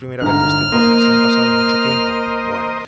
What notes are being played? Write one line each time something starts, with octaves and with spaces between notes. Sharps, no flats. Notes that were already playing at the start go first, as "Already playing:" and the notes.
G1 G#2 A#5 F6
A#3 A#4 C5 D#5